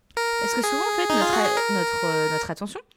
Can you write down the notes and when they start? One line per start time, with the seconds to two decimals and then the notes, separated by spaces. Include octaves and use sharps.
0.17 A#4
0.64 G#4
1.10 D#4
1.21 F4
1.33 F#4
1.45 G#4
1.57 A#4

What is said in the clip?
Parce que souvent, en euh, notre attention,